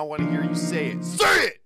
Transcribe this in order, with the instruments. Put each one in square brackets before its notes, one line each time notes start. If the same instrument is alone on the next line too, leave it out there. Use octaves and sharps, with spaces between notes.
[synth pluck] C#3 E3 D4 [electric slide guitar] F3 [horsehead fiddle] A#3 D#4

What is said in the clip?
want to hear you say it. Say it.